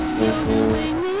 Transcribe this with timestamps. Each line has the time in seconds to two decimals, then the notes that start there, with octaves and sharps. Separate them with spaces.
0.18 A2
0.47 A2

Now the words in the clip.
有人为你